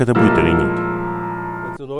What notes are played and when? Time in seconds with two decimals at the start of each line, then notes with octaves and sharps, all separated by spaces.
0.15 D#1 F3 G#3 A#3 E4 E6